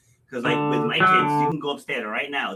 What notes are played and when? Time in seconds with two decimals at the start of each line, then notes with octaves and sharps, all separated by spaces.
0.45 D3
1.00 F#3
1.19 D3